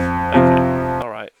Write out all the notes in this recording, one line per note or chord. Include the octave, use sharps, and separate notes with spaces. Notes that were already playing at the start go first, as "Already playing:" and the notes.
Already playing: F2
C3 F3